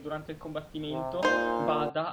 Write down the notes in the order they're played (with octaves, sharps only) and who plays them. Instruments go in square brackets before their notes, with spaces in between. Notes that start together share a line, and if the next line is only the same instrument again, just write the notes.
[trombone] C3
[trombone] A#2 [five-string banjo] D#4 C5